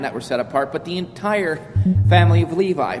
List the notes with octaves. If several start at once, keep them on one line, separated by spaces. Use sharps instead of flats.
G2
F#3
G2
G#2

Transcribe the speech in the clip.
that were set apart, but the entire family of Levi.